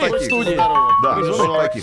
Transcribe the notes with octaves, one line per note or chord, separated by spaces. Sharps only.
C5
E7
C5
A5
C#6
C#6
D6
B4
C6
D#5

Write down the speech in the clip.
Вот в таких. студии. Здорово. Да, Минус вот 40 таких.